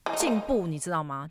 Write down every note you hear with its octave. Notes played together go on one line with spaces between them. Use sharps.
E3
D#4
A#3
D#4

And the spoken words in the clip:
进步，你知道吗？